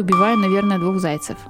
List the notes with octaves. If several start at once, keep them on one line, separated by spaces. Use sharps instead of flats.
D6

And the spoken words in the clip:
убиваю, наверное, двух зайцев.